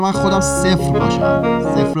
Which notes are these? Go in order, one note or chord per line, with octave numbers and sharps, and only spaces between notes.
C#2 C#4
C#2
F3
C#3
G#3
F3 A#3
C#4 D#5
A#3 A#4
D#3 C#4
G#3